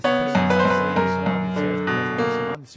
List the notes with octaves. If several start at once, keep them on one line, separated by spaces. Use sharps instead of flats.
B3 C#5
F#2
B4
C5
F#2
B4
F#2 A#4
F#2
D3
B2
A#3